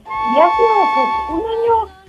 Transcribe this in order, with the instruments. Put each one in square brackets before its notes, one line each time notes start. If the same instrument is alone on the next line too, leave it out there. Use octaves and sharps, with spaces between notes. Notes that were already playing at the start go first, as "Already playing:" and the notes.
[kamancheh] A5 [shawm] C#6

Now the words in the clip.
Y ha sido, pues, un año,